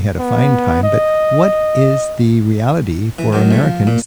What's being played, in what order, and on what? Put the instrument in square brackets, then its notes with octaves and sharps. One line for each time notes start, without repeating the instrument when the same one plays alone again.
[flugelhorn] B3
D#5
[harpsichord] E3
D#3 F#3
C#2 A3
F3
A#2